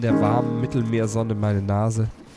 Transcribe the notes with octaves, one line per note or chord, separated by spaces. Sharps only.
D#3 G#3 C#4